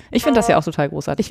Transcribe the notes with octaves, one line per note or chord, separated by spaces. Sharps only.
A#3